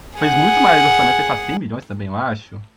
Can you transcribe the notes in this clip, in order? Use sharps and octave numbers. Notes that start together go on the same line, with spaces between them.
G#4 F#5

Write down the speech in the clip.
fez muito mais do orçamento, fez, sei lá, 100 milhões também, eu acho.